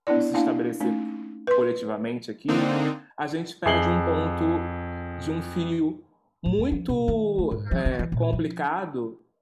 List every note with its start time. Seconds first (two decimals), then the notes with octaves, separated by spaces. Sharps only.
0.07 B3 D4 E4 D5
0.34 A#3 D4 E4 F5 G#5
0.80 A3 C#4 D#4
1.47 B4 C6
2.48 D3 A#3 C4 D4 D#4
3.65 F2 G#4 C7 F#7 G7
6.46 A2
6.58 E2
6.72 F3
6.89 C3
7.08 D#3
7.38 A3
7.51 G#2
7.71 F3
7.86 D3
7.99 E3
8.12 A#2
8.33 F3